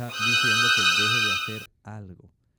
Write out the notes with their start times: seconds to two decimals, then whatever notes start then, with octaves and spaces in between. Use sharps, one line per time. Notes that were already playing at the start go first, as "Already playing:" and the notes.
0.14 D#6 E6 F#6 G6